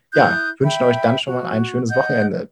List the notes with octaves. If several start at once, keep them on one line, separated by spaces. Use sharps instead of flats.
E4 D#6 F#6 G6
E5 G5 B5
F#4
D#5 F#5 G6